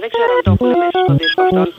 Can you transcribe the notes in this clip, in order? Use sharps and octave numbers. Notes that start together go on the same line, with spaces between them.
A#4
B4
G2
B3
F4
F#4
C#3
G#6
F#4
F#3